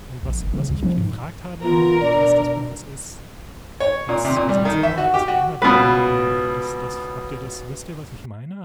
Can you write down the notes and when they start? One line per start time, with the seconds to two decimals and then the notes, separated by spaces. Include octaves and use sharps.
0.23 A#1
0.41 F#1
0.54 C#3
0.69 C2
0.83 F3
0.96 G#2
1.62 E3 B3 F4 A#4
2.00 B2 D4 D5
3.80 C#5
4.09 A#2
4.24 C3
4.36 A#2
4.49 G3
4.65 D#3
4.83 E5
4.98 F#4
5.14 G4
5.28 F#4
5.62 C#2 B2 B4